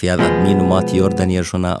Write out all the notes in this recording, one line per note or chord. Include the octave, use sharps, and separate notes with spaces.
B2 F3 G#3 B3